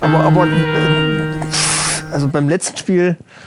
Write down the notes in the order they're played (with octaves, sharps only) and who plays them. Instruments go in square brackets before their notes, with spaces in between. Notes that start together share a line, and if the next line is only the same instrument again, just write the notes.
[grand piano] D#3 [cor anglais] A4
[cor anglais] A#4
B4
A#4
[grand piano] D#3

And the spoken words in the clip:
Aber, aber, äh, also beim letzten Spiel,